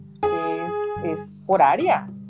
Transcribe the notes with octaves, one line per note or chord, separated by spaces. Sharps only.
G#4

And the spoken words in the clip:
es, es por área.